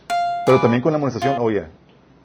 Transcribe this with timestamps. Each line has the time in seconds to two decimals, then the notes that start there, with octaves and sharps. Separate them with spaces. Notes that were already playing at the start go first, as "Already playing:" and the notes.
0.10 F5
0.47 G#4 B4 D5
1.22 F4 G#4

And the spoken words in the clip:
Pero también con la amonestación, oye,